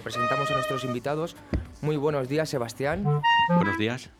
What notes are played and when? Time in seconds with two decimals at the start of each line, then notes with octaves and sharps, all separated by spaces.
0.15 D#5
3.04 D3
3.24 A#5
3.49 F3
3.63 E4